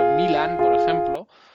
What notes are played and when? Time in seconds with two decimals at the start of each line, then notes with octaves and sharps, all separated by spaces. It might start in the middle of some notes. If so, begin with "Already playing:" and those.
Already playing: F4 G#4
0.59 F4 G#4